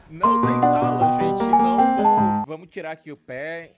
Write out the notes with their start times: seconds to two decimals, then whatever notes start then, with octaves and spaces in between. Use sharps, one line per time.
0.23 A#3 C6
0.43 B2
0.62 D4 F#5
0.82 B2
1.01 B2 G5
1.20 G3
1.40 A#3
1.53 G#5
1.59 A#3
1.78 C4 G5
1.99 G#3
2.05 A5
2.17 G#2